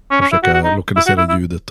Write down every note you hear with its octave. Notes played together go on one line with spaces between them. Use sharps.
C#4
C#4
E4
F#4
F#4
D#4
E4
F#4
E4
E4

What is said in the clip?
och försöker lokalisera ljudet